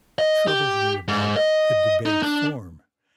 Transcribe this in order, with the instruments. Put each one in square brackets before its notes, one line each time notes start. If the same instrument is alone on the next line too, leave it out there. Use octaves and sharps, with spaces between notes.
[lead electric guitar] D#5
G4
G#2
D#5
D#4
D4